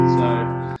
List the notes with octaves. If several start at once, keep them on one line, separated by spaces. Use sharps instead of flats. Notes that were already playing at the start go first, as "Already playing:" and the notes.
Already playing: C3 F3